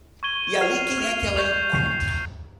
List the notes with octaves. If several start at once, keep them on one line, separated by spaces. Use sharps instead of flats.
C#6 G#6 D#7 G7
F6 C7 F7
F6 C7 F7
C#6 G6 C7 F7
C#6 G6 C7 F7